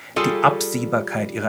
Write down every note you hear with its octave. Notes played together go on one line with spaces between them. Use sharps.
G3 F4 G#4 A4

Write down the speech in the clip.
Die Absehbarkeit Ihrer